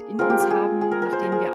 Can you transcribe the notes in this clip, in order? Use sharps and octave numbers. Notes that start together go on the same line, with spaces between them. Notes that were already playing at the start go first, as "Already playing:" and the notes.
Already playing: A#3 D4 G#4
G#3 C4 F4 A#4
G4
G4
G#4
G#4
A#4
A#4
C5
A#4
G#4